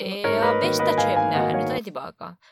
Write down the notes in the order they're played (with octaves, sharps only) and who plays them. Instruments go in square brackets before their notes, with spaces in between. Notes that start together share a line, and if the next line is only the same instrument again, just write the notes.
[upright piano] G#2 [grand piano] A#4 C#5
[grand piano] B4 D#5
[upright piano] D#3 A#3 D#4 F#4
[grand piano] B4 D#5
[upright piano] G#2 [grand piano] F5 G#5
[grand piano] F5 G#5
[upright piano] D#3 A#3 D#4 F#4 [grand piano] D#5 F#5
[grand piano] C#5 F5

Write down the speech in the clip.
Har- Ja, bästa köp? Nej, nu tar jag tillbaka.